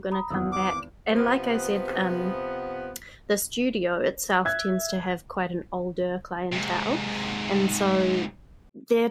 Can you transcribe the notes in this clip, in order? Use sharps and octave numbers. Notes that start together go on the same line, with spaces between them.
A#5 B5 D#6
G#1 E2 F#5 D#6 E6
D6
C3 F3 B3
E5 F#6 G#6
G#2 C3